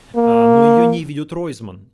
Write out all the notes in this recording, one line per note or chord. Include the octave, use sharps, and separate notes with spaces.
A#3